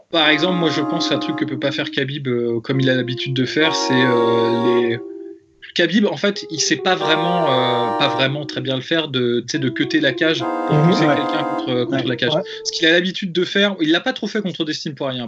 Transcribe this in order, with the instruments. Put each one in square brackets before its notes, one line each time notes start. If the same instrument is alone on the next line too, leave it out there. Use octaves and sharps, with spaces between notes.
[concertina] C#4 F4 G#4 [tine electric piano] D#4
[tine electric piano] D4
D#4
F4
[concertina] C#4 F#4 A#4 C#5 [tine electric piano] E4
[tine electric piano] E4
F4
G4
G#4
G4
F#4
[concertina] F4 A#4 D5 G5 [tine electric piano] F#4
[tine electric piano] D#4
E4
F#4
F4
[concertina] B3 D#4 G#4 C5 F5 [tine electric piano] E4
[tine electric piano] D4
E4
F4
A#4
A4
A4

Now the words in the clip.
Par exemple, moi je pense qu'un truc que peut pas faire Khabib euh, comme il a l'habitude de faire, c'est euh, les Khabib, en fait, il sait pas vraiment, euh, pas vraiment très bien le faire de, de cuter la cage pour mhm. pousser quelqu'un contre, contre la cage. Ce qu'il a l'habitude de faire, il l'a pas trop fait contre Dustin Poirier, hein,